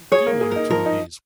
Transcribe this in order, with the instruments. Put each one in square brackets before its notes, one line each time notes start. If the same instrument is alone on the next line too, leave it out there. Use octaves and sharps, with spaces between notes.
[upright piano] G#4 [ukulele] C#5
[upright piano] A#3
G#4
[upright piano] D#4 [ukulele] A#4
[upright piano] F3 [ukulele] A#4
[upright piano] D#4